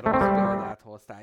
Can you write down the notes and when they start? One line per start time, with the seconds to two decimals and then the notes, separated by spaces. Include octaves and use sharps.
0.06 A3
0.14 C4
0.21 G3